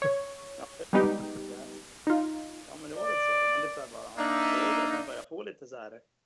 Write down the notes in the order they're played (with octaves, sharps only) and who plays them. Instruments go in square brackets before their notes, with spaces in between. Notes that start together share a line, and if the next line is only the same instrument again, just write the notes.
[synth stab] C#5
G3 G#3 B3 D#4 G4
D#4 F4
[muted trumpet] D5
[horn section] A#3 D4 D#4 [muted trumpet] E5